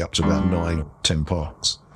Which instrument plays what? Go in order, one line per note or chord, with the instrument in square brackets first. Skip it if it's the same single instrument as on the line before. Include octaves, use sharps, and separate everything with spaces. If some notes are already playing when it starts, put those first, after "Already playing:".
[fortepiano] G2